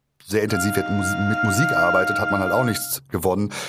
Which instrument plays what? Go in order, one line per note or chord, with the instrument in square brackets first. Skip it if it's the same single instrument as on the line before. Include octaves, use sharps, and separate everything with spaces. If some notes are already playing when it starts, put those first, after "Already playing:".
[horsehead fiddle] D#4 F5